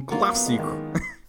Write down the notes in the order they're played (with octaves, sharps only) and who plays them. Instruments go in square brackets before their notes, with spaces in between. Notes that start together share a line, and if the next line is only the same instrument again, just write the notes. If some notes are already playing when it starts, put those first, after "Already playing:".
Already playing: [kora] C#4
F#3 A#3 F4
[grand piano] B3
G#3
D#3